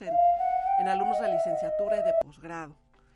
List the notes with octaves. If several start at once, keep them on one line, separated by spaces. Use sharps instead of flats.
E5
F5
F#5
F#5
G5
F#5
D#5
E5
D#5
D#5
E5
D#5
E5